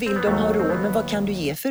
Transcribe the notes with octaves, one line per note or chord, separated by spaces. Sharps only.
C4
B3
D#2 D#3 F#3 A3
C4
B3